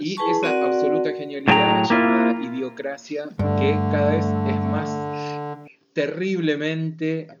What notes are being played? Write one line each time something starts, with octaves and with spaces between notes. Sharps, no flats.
E4 G#4 B4 G#5 A5 C#6
C4 F#4 A#4 D5 F#5
A2 F#3 D4 G#4 G5 A#5
A#3 E4 F4
G2 D3 A3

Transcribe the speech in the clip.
Y esa absoluta genialidad llamada idiocracia, que cada vez es más terriblemente.